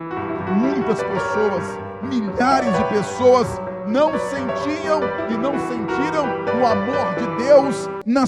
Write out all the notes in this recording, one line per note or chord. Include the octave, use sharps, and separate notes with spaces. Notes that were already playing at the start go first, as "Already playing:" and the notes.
Already playing: E3
F#4
G2
E4
G2
F#4
G3 E4
F#4
G3
B4 D5
G2
A#4 C#5
G3
G2
G2
G2
F#3
F#5
F#3 E5
D5
C#5
G2 G4 B4
G2
G2
F#3
F#3
F#3
C#5
F#3 B4 D5
G2
C#5 E5
G2
G3
B4 D5
G3
E4
E3
E3 F#4
G2
F#4 A#4
E3
G3 G4 B4
G2 B4 D5
G2 B4 D5
G2 B4 D5
E3
G3
G3